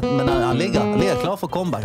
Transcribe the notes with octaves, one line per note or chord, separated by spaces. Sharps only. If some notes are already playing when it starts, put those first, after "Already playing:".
B3
F4
A#2
G#3
B3